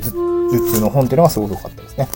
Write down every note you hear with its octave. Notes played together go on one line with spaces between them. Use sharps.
F4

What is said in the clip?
術の本っていうのがすごく良かったですね。